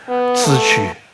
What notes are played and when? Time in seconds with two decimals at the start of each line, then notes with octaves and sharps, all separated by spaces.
0.09 B3
0.45 A3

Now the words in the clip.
支取